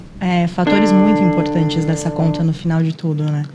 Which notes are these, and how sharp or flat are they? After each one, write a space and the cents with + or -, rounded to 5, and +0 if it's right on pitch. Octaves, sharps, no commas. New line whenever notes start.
D3 +20 D4 +15